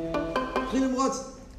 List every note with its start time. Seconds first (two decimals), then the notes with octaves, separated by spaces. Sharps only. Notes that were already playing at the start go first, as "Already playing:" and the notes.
Already playing: E3
0.14 D4 D5
0.36 C4 C5
0.56 C4 C5